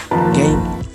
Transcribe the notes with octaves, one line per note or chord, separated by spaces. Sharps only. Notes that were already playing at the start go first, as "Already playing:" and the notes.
F#1 D#3 F3 B4 A5 A#5